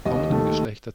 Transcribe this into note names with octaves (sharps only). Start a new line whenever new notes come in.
D#2 D#5
D#3 A3